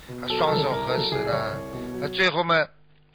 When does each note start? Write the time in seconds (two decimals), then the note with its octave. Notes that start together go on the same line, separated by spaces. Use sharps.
0.08 B2
0.30 F#3 A4
0.38 A#4
0.47 C2 A4
0.70 C2 A#4
0.87 A#4
0.91 F#3 A4
1.12 C2 G#4
1.27 D5
1.32 C2 C#5
1.53 C2
1.73 B2
1.94 F#3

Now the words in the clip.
啊，双手合十了，啊，最后嘛，